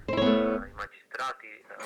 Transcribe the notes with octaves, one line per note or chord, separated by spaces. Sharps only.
A3 B3 E4 C5 C#5